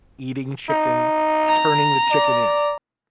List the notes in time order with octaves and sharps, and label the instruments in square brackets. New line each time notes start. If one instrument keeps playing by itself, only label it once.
[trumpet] D#4
[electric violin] A#5
[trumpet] D5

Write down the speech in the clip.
eating chicken, turning the chicken in.